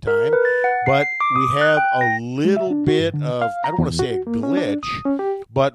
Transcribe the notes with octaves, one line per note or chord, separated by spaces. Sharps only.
A#4
B4
A6
F#5
C7
C7
D6
D#6
F#6
G5
A#6
G#3
E5
D4
F#4
G2
D3
F5
A#5
E2
F#4
A#3
C#4
D4
D#6
C#4
G4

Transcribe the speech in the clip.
time, but we have a little bit of, I don't want to say a glitch, but